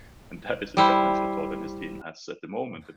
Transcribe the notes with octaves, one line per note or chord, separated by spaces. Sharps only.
G3 E4 C5